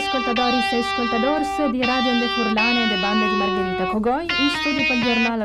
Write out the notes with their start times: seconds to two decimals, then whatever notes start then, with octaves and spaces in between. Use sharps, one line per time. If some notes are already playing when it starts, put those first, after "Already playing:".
Already playing: G4
0.37 G4
1.84 G4
2.58 F#4
4.30 F4
4.55 D#4
4.79 D#4
5.04 B3